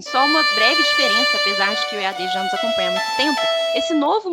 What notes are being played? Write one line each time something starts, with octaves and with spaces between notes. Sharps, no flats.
D5
F#5
F#5
E5
A5
E5